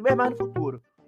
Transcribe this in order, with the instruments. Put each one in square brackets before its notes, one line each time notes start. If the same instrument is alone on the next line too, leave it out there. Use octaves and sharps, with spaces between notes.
[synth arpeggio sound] A#2 G4
A#2 A#4
A#2 G4
B2 F#4